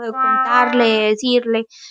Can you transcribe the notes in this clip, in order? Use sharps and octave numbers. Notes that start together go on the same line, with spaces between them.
C4
D4